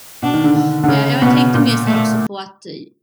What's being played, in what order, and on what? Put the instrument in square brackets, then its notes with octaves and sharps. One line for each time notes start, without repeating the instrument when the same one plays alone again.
[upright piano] B2 [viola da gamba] D4
[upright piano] D#3
D3
D3
D3
C#3
[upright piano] B2 [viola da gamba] B3
[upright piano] A#2
[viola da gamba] A3